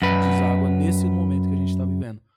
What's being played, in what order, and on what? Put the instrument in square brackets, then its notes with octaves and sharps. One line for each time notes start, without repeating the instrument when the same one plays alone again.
[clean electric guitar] F#2 B4